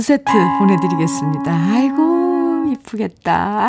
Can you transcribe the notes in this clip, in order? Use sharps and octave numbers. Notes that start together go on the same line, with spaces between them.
C#4 G#5 B5 C6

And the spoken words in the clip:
세트 보내드리겠습니다. 아이고, 이쁘겠다.